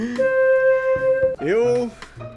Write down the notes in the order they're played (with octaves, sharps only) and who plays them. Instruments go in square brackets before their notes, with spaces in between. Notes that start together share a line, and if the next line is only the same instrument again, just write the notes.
[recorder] C5